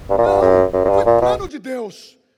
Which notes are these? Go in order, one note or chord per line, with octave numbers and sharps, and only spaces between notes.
G2
A#2
G2
F#2
F#2
F#2
G2
A#2
B2